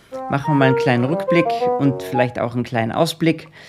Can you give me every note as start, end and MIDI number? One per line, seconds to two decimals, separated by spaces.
0.13 0.33 60
0.44 0.57 82
0.59 0.87 70
0.95 1.11 54
1.11 1.21 55
1.27 1.43 72
1.45 1.56 58
1.61 1.77 59
1.83 2.14 42
2.15 2.31 80